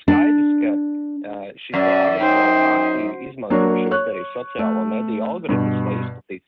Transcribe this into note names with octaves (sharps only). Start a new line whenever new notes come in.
D4
F#2 D5
D#4 C5 G5
F#3 A#3 D4 F#4 C#5
C#5 C#6 F#6
A3
G2 B2